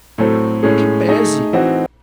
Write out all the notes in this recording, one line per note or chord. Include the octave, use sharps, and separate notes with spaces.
A2 F#3 A3 C4
A2 G#3 C#4 G#4
A3 D#4 G#4
E3 C4 D#4 F#4